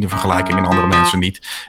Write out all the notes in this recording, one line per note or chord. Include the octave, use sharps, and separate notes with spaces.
F#2
F#2
F#2
F3
F3